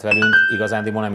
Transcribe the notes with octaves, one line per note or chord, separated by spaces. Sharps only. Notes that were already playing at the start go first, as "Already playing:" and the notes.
E7
F#6
G6